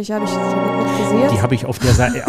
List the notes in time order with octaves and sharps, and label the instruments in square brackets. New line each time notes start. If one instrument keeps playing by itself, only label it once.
[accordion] F#2 B2 G3 C#4 A#5 C#6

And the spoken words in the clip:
ich, habe ich so geguckt, wie sie jetzt. Die habe ich auf der,